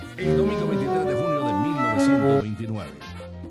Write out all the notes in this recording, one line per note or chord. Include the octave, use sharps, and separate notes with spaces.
D#2
G#3
G3
F#4
D5
D4
E5
C#4
C#3